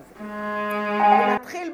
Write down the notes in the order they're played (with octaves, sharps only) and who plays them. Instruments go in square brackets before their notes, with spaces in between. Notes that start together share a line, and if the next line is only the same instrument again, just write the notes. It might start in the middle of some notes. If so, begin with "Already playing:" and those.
[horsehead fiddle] G#3
[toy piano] G#5
G5